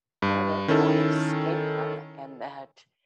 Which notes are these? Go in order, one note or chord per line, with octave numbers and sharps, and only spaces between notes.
G2
D#3 C#4 E4 A4